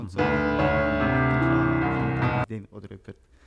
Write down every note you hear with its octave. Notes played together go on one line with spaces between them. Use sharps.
D2 B4
D2 C#5
C3
E3
C2
B2